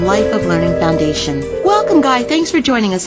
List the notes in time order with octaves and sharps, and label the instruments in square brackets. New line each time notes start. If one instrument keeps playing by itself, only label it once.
[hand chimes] D5
C4 A4 C5
G4 D5
D#5
A#4 D5
C4 A#4
A#4
G4 A#4
A4 C5
D#5
C4 A#4 D5
G4